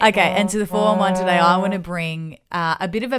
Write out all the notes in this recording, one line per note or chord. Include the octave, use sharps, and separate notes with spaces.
F#3
F#3